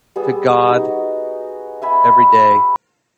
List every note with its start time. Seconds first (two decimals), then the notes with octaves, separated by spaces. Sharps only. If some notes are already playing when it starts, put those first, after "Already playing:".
0.16 G3 B3 G#4 E6
0.68 D#4 F#4
1.82 E5 G#5 B5